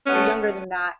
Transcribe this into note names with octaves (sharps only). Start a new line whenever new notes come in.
A3 B3 C#4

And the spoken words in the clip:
They were younger than that.